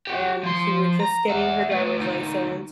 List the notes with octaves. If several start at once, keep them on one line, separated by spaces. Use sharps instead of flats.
G4 F#5
F3 C6
A#5
E5 F#5
A3 B4
D2 D#4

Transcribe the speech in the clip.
And she was just getting her driver's license.